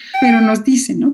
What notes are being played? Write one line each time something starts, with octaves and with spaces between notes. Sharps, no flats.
G5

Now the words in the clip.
pero nos dice, ¿no?